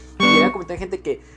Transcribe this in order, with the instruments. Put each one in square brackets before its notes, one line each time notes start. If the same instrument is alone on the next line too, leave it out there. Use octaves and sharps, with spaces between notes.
[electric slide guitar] G3 B3 D4 [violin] C#6